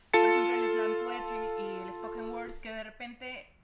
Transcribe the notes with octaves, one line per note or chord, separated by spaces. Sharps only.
F4 A4 A5 A6 C#7